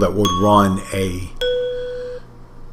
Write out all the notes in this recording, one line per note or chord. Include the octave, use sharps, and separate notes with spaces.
C#6
B4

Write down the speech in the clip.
that would run a